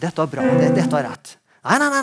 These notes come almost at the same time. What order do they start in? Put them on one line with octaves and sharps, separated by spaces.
C4 B3 C#3 E3